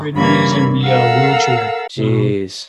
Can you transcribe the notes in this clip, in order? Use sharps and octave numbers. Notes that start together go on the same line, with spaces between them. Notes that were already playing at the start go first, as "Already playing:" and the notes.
G2 E3 A#3 C#4 B5 G#6
A4 A#4 F5 F#5 E6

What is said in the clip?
bedridden using the uh, wheelchair. Jeez.